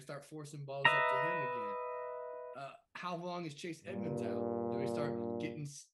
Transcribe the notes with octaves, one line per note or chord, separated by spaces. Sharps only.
B4 D#5 E5 A#5
G2 A#2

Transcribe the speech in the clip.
start forcing balls up to him again? Uh, how long is Chase Edmonds out? Do we start getting